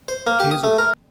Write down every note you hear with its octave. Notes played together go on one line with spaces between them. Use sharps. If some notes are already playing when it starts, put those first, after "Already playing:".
C5
A#3
G4
D#6
A3
A#4